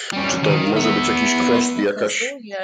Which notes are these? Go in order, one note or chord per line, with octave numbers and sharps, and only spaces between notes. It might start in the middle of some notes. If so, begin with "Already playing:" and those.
G3 C#4
D#3
B3 E5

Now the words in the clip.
Czy to może być jakiś to koszt, jakaś...